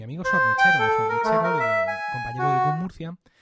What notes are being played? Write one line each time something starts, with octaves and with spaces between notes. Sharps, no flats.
C5
G5
A4
A#4
A3
A#4
E5
G#5
F#4